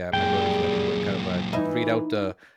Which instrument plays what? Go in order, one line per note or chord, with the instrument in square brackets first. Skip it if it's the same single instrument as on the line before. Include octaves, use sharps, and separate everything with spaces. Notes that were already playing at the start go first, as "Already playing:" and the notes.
[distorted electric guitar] F#2 A#2 [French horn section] G3 G#4 [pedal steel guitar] G5
[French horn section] E3 [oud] D#4 E4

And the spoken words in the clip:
uh, my brother's wedding, but kind of uh, read out the